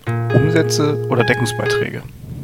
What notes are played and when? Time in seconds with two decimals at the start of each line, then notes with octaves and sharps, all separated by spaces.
0.06 A#2
0.30 G#4
1.19 G#5
1.66 G#4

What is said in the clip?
Umsätze oder Deckungsbeiträge.